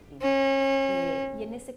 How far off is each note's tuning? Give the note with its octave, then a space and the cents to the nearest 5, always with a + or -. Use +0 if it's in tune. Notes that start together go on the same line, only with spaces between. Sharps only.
C#4 -35